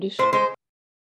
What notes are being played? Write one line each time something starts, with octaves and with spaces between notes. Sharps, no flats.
A2 C5
G#3 C5